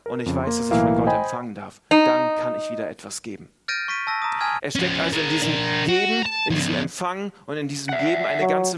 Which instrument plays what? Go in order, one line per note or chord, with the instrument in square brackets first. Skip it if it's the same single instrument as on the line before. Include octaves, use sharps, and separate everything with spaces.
[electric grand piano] A#4
F2 C#3
A#3 C6
B1 A2 E3 A#3 E5 F5
C5 D#5 G5 G#5 B5
[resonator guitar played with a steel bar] D#4
[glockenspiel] F6 G6 A6 A#6 D7 D#7
C#6 B6 D#7
A5 E6 A#6
A#5 D#6
G#5 A5 D#6 F6 G#6
[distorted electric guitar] F3 C#4
G#4 A#4
D4 A#4
F#4
A5 A#5
F3 B3
[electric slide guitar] E5 F#5
[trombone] F#3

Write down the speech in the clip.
und ich weiß, dass ich von Gott empfangen darf. Dann kann ich wieder etwas geben. Es steckt also in diesem Geben, in diesem Empfangen und in diesem Geben eine ganze